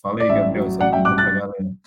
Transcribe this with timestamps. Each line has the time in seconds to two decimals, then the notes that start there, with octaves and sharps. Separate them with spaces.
0.20 D5
0.29 A1 E5
0.55 F#3
0.80 A1 D5 F#5
0.92 E5 G5
1.05 G2 D6 F#6
1.18 F#6 A6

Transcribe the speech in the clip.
Fala aí, Gabriel, se apresenta para a galera.